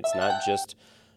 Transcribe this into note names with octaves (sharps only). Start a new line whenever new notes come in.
E5
A5
F#5
G5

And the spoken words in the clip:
It's not just